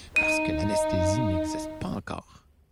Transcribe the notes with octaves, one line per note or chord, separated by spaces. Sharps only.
D#4 D#7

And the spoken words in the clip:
parce que l'anesthésie n'existe pas encore.